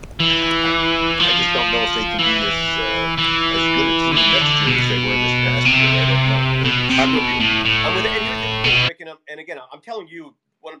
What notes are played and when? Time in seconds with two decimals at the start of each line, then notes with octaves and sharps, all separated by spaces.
0.20 E3
1.20 F3
2.19 E3
3.18 E3
4.12 D3
4.17 E3
4.42 D3
4.67 B2
5.66 C3
6.65 B2
6.90 C3
7.15 B2
7.40 A2
7.65 A2
8.64 B2